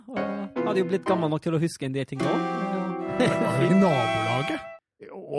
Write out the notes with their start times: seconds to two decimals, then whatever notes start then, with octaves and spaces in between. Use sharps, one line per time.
0.16 C#4 C5 C#5 D#5 F#5
0.56 C3 E3 B3 F4
1.06 A2 E4 G4 D#5 G5 C6
2.20 F3 F#3 C4 E4 G4 C7
3.06 E3 G3 E5
3.88 G5 C#6